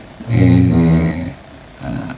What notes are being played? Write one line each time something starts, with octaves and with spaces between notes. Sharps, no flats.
A#2
E2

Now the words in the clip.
אה,